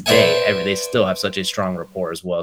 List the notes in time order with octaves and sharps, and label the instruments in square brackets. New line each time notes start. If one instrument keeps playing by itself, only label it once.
[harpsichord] B4 C5 D5 E5 F#5 G#5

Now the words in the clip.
day, every they still have such a strong rapport as well.